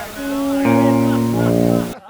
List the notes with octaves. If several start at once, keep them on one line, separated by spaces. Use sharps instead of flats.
C#4
A#2
A#1